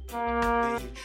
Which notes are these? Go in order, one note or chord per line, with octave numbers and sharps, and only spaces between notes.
A#3